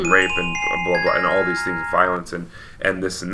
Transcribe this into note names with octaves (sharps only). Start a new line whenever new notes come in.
G#5 D#7
F7
C6 D#7
G#5 C7
G#5
G#6
F6 A#6
F6
A#5
A#5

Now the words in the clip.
and rape, and blah blah blah, and all these things, violence, and and this and